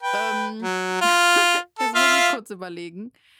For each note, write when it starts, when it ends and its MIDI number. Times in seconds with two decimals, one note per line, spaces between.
0.03 0.47 71
0.03 0.47 79
0.62 0.99 54
1.01 1.57 65
1.79 1.89 69
1.95 2.31 65
1.95 2.31 76
1.95 2.31 77